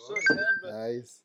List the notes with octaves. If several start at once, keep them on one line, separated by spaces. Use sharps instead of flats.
C7
C#7
G6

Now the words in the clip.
ça. Seb. Nice.